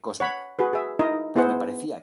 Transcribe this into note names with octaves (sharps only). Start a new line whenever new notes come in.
C#5 F#5 B5
F#4 G#4 B4
G#4 E5
D#4 E4 A#4 D#5
B3 E4 G#4 C5 F#5